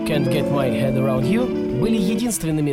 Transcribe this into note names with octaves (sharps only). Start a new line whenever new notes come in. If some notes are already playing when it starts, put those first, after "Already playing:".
Already playing: A3 C#4 E4
F3
C5
C#4 C#5
D5
A3
E4
F#3
D4
A#3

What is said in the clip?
Can't Get My Head Around You были единственными